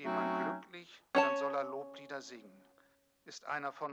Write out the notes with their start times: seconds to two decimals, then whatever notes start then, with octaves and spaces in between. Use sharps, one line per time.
0.05 F#3 A3 C4 C#4 D#4 F#4
1.15 C#4 C#5 A5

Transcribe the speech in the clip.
jemand glücklich, dann soll er Loblieder singen. Ist einer von